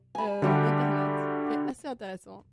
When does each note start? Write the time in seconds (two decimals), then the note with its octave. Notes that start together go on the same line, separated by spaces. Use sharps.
0.15 G#5 B5
0.42 D3 G3 D4 F#4 G4 E5